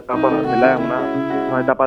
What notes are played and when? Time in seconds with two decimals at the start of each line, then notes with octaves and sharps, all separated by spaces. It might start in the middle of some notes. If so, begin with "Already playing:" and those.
0.12 C2 D#4
0.30 C3 D#3 A3
0.46 C2 F#4
0.63 C3 D#3 A3
0.79 C#3 E4
0.97 G#3 C#4 F#4
1.14 C#3
1.30 G#3 C#4 F#4
1.48 C3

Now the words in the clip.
etapa, ¿verdad? En una, una etapa